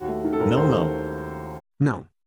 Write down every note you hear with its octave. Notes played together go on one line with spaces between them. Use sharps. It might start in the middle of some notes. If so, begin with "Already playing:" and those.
Already playing: D#2 F#4
A3
D#3
A4
D#2 A#4
D#2 C5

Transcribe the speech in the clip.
Não, não. Não.